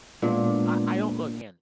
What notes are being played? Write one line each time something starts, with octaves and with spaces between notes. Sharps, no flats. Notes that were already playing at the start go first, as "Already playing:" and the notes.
A#2 G#3 B3 D4